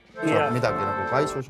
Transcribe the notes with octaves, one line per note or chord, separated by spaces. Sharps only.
D#2 D3 F3 A3 A4 C5
D#2 D3 F3 A3 A4 C5
D2 C3 G3